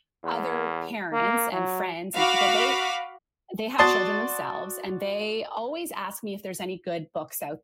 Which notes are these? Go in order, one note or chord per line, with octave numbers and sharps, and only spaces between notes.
E2
A#3
F#3
F#4 F5 B5 D6
F#4 D5 A5 C6 D#6